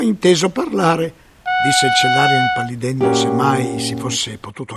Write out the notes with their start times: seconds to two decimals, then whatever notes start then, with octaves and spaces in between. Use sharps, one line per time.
1.48 F#5
3.01 A#2 C#4 F#4 G4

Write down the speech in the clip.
inteso parlare disse il cellario impallidendo se mai si fosse potuto